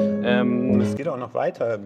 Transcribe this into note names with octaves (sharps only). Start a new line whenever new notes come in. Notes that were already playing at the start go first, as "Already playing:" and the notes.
Already playing: G#3 C#5
G#3
G#2